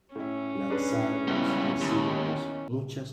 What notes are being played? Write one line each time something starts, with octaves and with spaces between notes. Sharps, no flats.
A2 C#4 E4
D4 G#4 B4
C#2 G3 B3 E4
D#2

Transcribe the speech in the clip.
Lanzamos, decimos muchas